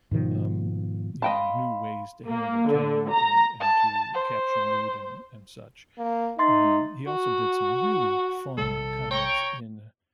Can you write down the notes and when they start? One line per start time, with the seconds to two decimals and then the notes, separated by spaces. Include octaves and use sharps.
0.11 G#2 B2 D#3 F3
1.22 D#5 F5 G5 A5 B5 C6
2.29 A#3
2.72 D3
3.10 A#5
3.60 A5
4.14 C5
5.98 A#3
6.39 D#4 E5 C6 A6
7.07 F#4
8.58 A#1 C3 G3 A4
9.11 C#5 G5 A#5 C#6